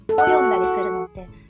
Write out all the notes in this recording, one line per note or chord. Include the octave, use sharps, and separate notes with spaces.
A4
F#5
F#4